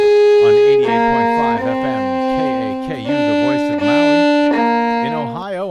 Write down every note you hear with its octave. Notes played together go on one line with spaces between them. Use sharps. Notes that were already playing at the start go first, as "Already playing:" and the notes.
Already playing: G#4
A#3
C4
D4
D4
A#3